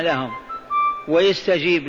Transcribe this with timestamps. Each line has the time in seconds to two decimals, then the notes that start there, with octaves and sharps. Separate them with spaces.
0.09 C6
0.28 C6
0.49 E6
0.70 D6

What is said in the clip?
لهم ويستجيب